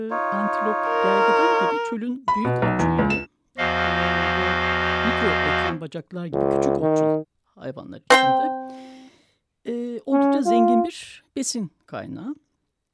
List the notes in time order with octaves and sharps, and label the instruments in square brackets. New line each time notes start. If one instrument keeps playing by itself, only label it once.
[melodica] D#4 F4 C#5
[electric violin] A#4
[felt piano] B5
B2
B1
E2
C#2
E7
[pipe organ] E2 F3 F#4 D#5 F5
[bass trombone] C#2
D#3
[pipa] C4 C5 G5
[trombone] C#4
F4